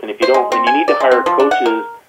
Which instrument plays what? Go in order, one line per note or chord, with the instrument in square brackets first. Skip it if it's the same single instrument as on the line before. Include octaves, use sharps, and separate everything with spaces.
[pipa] C5
G#3
C4
G#5
D5
G#3
C4
F3
D4
F#5
A#4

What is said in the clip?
and if you don't, and you need to hire coaches